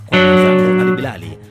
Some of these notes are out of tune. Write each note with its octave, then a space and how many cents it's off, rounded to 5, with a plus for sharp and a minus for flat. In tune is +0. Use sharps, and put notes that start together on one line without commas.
F#3 +0 D4 +0